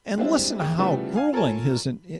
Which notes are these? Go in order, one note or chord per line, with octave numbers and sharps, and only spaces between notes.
G3 G#3 C4 D4 E4
D#2 G#4 G5
C#3 E3 F3 G3 A3 B3
F5 G#5
F4 A4 A#4 C#5 G#5 A5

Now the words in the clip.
And listen how grueling his in-